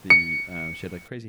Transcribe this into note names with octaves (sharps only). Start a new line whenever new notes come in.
C#7